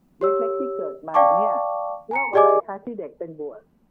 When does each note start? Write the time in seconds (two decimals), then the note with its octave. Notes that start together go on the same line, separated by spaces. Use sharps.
0.21 G4 C#5 E6
1.14 D5 F5 G5 A5 C#6 D6
2.11 G#5 A#5 C#7
2.33 G4 G#4 D5 D#5 G#5 D6